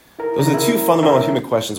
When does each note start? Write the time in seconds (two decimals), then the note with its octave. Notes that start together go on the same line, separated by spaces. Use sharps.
0.19 E4 A#4
0.39 C#3 D4 A#5
0.54 E4 A#4
1.03 C#4 E4 A#4 C#5 E5 G5